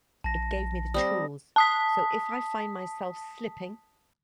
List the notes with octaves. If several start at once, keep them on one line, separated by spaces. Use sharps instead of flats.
A#1 A5 A#6
G3 C4 D#6 A#6
A5 D#6 B6